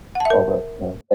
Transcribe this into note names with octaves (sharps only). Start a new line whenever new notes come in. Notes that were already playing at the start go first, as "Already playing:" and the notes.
F#5
A5
E5
A#4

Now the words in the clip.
all the uh,